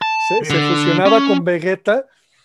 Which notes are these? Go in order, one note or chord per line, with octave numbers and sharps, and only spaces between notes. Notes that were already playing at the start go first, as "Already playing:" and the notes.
A5
D3
C#4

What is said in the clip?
se, se fusionaba con Vegeta?